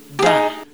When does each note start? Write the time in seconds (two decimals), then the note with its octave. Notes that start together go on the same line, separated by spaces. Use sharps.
0.19 G4
0.22 G#4
0.26 D#4